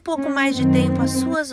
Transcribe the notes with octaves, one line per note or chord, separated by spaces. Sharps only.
C#4
F#2 D#3 C4